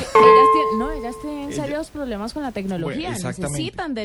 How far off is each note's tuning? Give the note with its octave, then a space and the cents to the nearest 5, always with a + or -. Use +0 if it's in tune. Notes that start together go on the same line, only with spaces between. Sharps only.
A4 +0 C6 +20